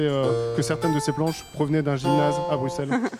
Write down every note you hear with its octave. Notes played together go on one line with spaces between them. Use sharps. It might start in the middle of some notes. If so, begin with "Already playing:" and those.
A#2
A4
G5
F3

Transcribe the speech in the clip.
euh, que certaines de ces planches provenaient d'un gymnase à Bruxelles,